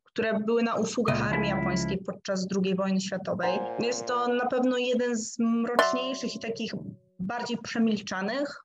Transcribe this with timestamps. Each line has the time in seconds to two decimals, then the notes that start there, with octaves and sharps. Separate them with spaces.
1.08 C#2 A#2 D#5
1.31 F3 E4
3.43 A#2 C5 F#5 G#5 A#5
5.79 F#3 D5 E5 C6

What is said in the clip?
które były na usługach armii japońskiej podczas II wojny światowej. Jest to na pewno jeden z mroczniejszych i takich bardziej przemilczanych